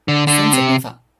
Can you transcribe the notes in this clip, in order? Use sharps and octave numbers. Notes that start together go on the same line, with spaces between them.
D3
D3
C3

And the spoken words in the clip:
《孙子兵法》